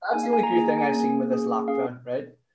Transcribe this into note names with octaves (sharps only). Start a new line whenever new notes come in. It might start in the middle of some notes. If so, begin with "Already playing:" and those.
A#3 D#4 G#4 G#5
F5
G#5
A#5
A#3 D#4 G#4 G#5
A#5
G#5
A#3 C#4 G#4
A#3 C#4 G#4
C#4 G#4 F5